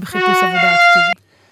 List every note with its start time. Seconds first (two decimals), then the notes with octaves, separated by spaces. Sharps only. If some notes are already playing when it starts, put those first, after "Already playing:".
0.14 F#4
0.54 F5